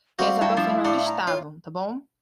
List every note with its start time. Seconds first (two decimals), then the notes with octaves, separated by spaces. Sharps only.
0.19 G3 C4 F#4 F5
0.41 G2 E4 F#4 G5 A5
0.57 F3 D4
0.85 A2 D4
1.06 A#5
1.27 F4 C#5 F5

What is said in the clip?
que a Isabel Fernando estavam, tá bom?